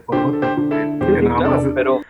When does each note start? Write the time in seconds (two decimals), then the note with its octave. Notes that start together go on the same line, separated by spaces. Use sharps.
0.12 D3 G4 C5
0.33 A4
0.42 G4 C5
0.57 D3
0.71 E4 A4
1.01 E2 G4 C5
1.44 D4 A4 D5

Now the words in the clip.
Forgotten. Sí, que sí, nada claro, más pero